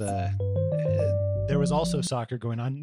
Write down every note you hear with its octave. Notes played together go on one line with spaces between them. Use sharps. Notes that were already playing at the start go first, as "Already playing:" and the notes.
G2 F5
G2
G2 B4
D#3 C5
D#3 D5
G2 C5
G2 D5
G2
G#1
F3
G#1
F3